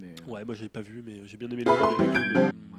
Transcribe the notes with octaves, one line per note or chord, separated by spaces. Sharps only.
F4 G#4 B4 E5 B5
A3 B4 C6
E3 G3 C4
G6 G#6 D7
D3 F3 G3 C4